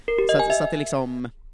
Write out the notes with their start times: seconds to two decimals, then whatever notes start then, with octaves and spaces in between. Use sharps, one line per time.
0.08 A#4
0.18 G4
0.29 D#5
0.39 G#5
0.50 E5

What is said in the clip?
Så att, så att det liksom,